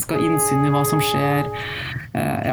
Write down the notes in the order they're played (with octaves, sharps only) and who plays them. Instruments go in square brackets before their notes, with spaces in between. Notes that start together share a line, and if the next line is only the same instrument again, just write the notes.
[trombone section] D4 G#4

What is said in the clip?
skal ha innsyn i hva som skjer. Eh,